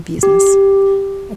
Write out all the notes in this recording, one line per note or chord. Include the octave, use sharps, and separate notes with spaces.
G4